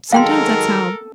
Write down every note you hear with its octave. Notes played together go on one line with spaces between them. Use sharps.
D#3 F#3 G#3 A4 A#4 F5 G5 C6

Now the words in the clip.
Sometimes that's how